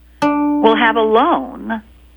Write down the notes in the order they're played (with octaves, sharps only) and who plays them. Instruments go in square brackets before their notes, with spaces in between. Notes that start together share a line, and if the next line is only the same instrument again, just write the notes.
[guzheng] D4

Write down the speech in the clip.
we'll have a loan,